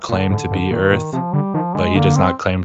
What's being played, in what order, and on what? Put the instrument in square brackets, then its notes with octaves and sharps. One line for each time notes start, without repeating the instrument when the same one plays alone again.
[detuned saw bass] A#2 [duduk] D3
[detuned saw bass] G#2 [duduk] D3
[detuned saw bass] G2
[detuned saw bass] A#2 [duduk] D#3
[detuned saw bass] A#2
[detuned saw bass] C3 [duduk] F3
[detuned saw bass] D3 [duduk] G3
[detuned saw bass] D#3 [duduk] F3
[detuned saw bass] D3 [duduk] G#3
[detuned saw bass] D3 [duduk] A#3
[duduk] C4